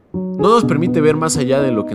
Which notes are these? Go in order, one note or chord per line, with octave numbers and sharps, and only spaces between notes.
F#3
G#4
B2
B3
B3
B3
D#4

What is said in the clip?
no nos permite ver más allá de lo que